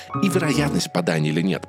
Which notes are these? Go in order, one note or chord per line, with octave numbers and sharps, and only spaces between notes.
C#6
C#3 D#6
C#3
C#6
D#2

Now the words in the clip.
и вероятность попадания или нет.